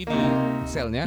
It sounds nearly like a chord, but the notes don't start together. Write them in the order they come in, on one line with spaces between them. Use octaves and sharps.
A#3 D#4 C3